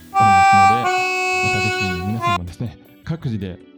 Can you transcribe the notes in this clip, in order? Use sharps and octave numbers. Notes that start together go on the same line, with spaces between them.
G4
F#4
F4